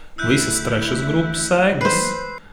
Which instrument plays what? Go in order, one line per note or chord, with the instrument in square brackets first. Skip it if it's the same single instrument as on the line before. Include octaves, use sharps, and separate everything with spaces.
[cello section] D2 E4 [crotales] E6 F#6 G6
[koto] B4 C5 [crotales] C7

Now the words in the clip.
visas trešās grupas sēkas. Mm -hmm.